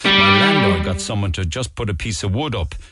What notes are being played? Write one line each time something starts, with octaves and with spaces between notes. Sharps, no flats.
G3